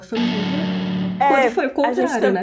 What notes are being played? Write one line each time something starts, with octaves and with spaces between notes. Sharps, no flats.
F#2 A2 D3 F#3 A3 A5